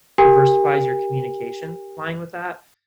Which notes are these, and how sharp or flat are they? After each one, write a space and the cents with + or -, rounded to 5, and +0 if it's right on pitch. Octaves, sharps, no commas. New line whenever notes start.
G4 +0 A#4 +0 G#5 -40